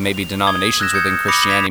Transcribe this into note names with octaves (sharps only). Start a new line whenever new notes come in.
F7
D#6 G#6 G7
E6 F#6 G#6 A#6 E7
D#6 G6 G#6 C#7
B5 D6 D#6 A#6 C#7 F7
G#6 B6 E7 F7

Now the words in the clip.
maybe denominations within Christianity.